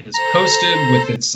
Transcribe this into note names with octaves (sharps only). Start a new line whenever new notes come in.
A4 C5 A#5